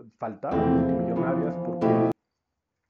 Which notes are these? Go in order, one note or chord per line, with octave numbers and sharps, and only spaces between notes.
E2 C3 E3 F3 A3 C4
E3 B3 F4
B2 A3 E4 G4